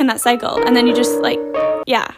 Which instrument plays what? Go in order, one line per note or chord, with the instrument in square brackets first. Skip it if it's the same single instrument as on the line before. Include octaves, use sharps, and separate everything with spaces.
[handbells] G#4 E6
[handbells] D4 E4 B4 [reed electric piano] A#4
[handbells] D4 C#5 D5
[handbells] D#4 A4 [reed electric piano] C#5 D#5